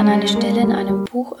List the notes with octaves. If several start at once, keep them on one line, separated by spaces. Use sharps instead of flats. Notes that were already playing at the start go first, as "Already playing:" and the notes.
Already playing: G#3 C#4
G3
A#3
G3
G3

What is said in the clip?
an eine Stelle in einem Buch